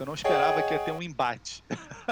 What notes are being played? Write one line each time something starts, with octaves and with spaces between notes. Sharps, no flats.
G#4 C#5 D#5 F#5 G5